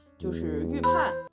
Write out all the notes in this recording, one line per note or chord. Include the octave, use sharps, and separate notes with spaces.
E2
C5 B5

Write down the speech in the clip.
就是预判。